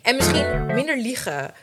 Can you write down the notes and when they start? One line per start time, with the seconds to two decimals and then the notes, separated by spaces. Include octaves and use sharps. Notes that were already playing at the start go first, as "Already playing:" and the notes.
0.20 F2 D#3 F3 F#3 A3 F4 G#4 A4
0.34 A3 F#4 B4 E5
0.53 E1 D3
0.69 F3 C5 E5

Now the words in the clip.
En misschien minder liegen.